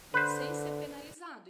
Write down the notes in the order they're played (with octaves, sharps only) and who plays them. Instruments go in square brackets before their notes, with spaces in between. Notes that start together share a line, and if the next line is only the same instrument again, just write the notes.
[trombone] D3 [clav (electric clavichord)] B4 C5